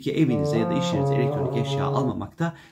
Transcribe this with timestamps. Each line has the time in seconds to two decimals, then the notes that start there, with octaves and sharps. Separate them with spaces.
0.22 D3
0.57 F3
0.94 C#3
1.28 D3
1.36 C#3
1.43 B2
1.50 C#3
1.64 C#3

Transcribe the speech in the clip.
ki evinize ya da iş yerinize elektronik eşya almamakta